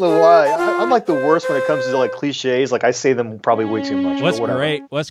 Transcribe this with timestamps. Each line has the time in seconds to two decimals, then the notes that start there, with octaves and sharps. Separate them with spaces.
0.07 G#4
0.45 A5
0.58 F4
1.07 C5
1.42 C5
3.49 C#4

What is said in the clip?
know why. I, am like the worst when it comes to like cliches. Like I say them probably way too much. What's great? What's